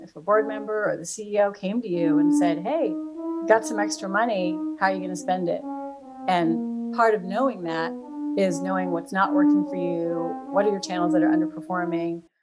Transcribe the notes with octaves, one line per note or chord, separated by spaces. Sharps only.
C#4
D4
D#4
E4
D#4
E4
D#4
D4
C4
C#4
C4
A#3
A#3
B3
D4
C#4
D4
C#4
C4
C#4
D#4
E4